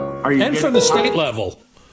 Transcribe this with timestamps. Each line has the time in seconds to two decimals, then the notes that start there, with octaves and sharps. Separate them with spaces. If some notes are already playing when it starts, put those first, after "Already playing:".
Already playing: C#2 C#3 C#5
0.74 B4
0.81 A#4
0.94 G#4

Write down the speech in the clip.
Are you and from the state level?